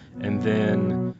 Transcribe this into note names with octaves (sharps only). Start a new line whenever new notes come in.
B2 F#3 B3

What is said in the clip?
and then